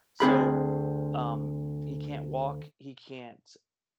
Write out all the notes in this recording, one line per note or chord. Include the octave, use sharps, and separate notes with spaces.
D2 C4 G#4 B5